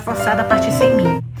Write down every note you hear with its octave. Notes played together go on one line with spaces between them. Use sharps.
G2
F5
G2
F2 E5
D3
C5
F2
A#4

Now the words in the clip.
forçada a partir sem mim.